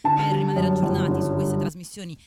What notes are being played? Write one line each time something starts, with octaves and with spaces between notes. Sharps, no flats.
D3 A5
G3
F#2
G1
D3
G3